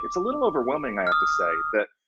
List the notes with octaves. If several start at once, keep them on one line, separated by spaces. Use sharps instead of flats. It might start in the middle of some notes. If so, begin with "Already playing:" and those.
Already playing: D6
F6
D#6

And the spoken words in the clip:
It's a little overwhelming, I have to say, that